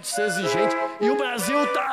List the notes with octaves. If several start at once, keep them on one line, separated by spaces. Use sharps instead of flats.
D5 F5 F#6
E4 G#4 C5
G#4
B4 D5 D6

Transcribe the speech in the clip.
de ser exigente. E o Brasil está